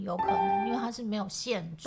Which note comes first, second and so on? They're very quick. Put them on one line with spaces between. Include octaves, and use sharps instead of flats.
A5 G4 G5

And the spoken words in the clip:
有可能，因为它是没有限制。